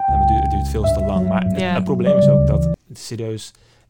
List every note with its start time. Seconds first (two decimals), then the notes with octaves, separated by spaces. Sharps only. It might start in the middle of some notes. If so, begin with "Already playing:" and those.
Already playing: G5
0.09 C#2
0.24 C#2
0.39 C#2
0.55 C#2
0.70 C#2
0.84 G2 E5
1.00 G2
1.16 F#3
1.30 F#3
1.46 G2
1.61 F#3
1.77 G2
1.92 F#3
2.07 G3 D5
2.22 C#3
2.37 D2
2.52 E3